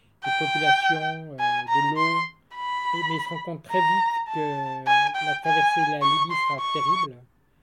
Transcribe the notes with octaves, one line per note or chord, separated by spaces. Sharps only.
G5
G#5
A#5
C6
B5
A#5
A5
G#5
G5
G#5
C#6
C6
C#6